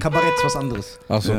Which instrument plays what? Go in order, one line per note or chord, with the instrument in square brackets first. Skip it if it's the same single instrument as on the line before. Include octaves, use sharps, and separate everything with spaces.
[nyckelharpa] B4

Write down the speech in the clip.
Kabarett ist was anderes. Achso, Ja.